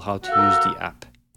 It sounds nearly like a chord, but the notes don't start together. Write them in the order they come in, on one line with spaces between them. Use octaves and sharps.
F#4 F5 A4 A#4